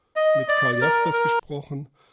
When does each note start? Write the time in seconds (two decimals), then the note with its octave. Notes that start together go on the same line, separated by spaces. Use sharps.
0.16 D#5
0.48 D5
0.81 A#4
1.13 A#4